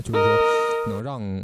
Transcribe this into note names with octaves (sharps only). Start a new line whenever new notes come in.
A#4 D#5